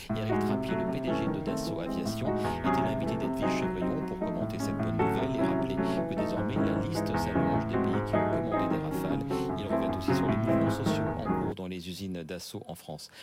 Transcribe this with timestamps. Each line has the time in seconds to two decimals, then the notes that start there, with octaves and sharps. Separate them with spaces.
0.09 A2
0.29 G#3 D#4 F#4
0.49 C3
0.68 F#3 A3
0.88 C3
1.07 E3 A3 C#4
1.27 D#3
1.46 A3 C4
1.66 E3
1.86 G#3 C4
2.05 A2
2.25 G#3 D#4 F#4
2.44 E2
2.64 C3 F#3 C#4 G#4
2.83 C3
3.03 E3 A3
3.23 C3
3.42 F#3 C4 D#4 G#4
3.62 F#3
3.81 C4 D#4
4.01 F#3
4.21 A3 D#4
4.40 A2
4.59 G#3 C#4
4.79 A2
4.99 F#3 C#4 F#4 A4
5.18 C3
5.38 F#3 C#4 E4
5.58 C3
5.77 F#3 A3 C#4
5.97 E3
6.17 A3 D#4
6.37 G#2
6.56 D#3 G#3 C#4 E4
6.75 G#2
6.95 E3 G#3 D#4 G#4
7.14 E2
7.34 C#3 E3 G#3 C#4
7.54 A2
7.73 G#3 C4 F#4
7.93 G#2
8.13 F#3 A3 D#4 G#4
8.32 E3
8.52 C4 D#4 G#4
8.71 D#3
8.91 F#3 C#4
9.10 C#3
9.30 F#3 C4 F#4 A4
9.49 F#2
9.69 E3 A3 C4 E4
9.89 F#2
10.08 C#3 F#3 C4
10.28 A2
10.47 E3 G#3 C4 E4
10.66 G#2
10.86 D#3 A3
11.06 E2
11.25 D#3 F#3 C#4 G#4